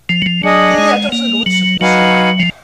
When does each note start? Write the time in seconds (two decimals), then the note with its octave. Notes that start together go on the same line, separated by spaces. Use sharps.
0.09 F3
0.22 F#3
0.26 F3
0.43 F#3 D4 G#4 D#5
0.78 G#3
1.12 A#3
1.46 F#3
1.81 F#3 D#4 F#4 B4 F5 G#5
2.40 F3